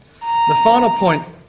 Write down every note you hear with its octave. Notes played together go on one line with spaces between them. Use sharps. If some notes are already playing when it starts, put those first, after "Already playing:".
A#5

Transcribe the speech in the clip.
The final point